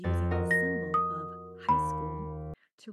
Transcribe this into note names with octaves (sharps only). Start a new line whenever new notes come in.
F2 A6
F#4 A#4 D#5
A#6
D#6
D#2 B5